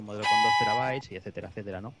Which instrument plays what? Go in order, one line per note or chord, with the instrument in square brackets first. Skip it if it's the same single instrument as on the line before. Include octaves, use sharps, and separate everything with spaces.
[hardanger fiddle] G#5 B5